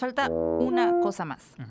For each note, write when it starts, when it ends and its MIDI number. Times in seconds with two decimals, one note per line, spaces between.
0.22 0.64 40
0.70 1.05 65